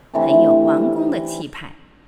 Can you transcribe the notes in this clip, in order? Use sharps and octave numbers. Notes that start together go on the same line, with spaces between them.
C3 E3 A3 D4